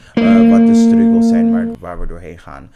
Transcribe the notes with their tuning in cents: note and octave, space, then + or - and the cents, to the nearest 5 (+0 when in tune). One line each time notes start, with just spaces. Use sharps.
A#3 -25